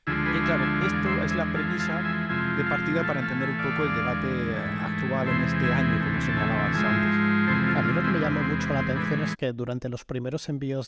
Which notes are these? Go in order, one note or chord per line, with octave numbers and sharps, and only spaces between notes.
D2 D3 F3 G#3 E4 G#4
G#4 B4
E5 G#5
A5
E5 G#5
E2 D3 G#3 D5 F5
C5 E5
E5 G#5
F2 E3 G#3 F5 A5
F5 A5
E5 G#5
F2 C3 F3 G#3 E5 G#5
F5 A5
A2 E3 A3 F5 A5
F5 A5
E5 G#5
D5 F5
E2 D3 G#3
G#2 E3 A3
E2 C3 E3 G#3 C5 E5
E5 G#5
D2 C3 E3 A3
A5
E5 G#5
G#2 F3 G#3 E5 G#5
F2 C3 E3 G#3 A4 C5
F4 A4
D4 F4
C4 E4
E2 C3 G#3 B3 D4
B3
C4
B3
C4
A2 E3 G#3 B3 D4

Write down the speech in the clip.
Y claro, esto es la premisa de partida para entender un poco el debate eh, actual en este año, como señalabas antes. A mí lo que me llamó mucho la atención es que durante los primeros envíos